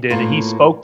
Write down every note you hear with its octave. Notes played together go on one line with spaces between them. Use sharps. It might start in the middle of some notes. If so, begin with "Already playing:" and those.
A2 A#3 F4 A#4 B4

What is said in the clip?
did, and he spoke